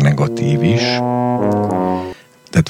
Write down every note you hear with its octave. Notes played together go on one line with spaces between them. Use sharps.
A#2
B2
G#2
F#2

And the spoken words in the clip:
negatív is. Tehát